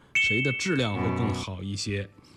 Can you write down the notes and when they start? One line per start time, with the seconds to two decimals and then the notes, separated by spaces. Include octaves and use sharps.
0.15 C#7 E7 G7
0.95 F#2 B2